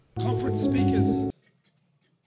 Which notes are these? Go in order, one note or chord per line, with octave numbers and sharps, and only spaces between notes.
A2 F#4
A3
G#2 A3
C#4
G2 F#4
G#2 A3
A3